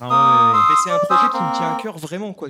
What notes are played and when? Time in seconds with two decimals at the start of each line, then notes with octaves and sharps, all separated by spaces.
0.10 A#3 D#6
0.53 C6 D#6 E6
0.90 D5
1.10 C#4 C5 D#6 E6
1.33 A#3 C4